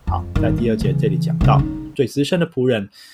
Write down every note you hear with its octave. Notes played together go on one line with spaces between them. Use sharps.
F2
G1 D#3
A3
C#3 E3
A1 C#3
D#4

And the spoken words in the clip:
好，在第二节这里讲到最资深的仆人。